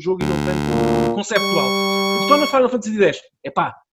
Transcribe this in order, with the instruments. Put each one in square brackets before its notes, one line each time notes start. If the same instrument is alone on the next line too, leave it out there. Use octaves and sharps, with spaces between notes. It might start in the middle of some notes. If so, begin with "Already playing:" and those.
[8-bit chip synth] D2
[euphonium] A#2
[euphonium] G3 [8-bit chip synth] C#6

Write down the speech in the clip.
jogo e não tanto Uhum. conceptual, o que torna Final Fantasy X, é pá,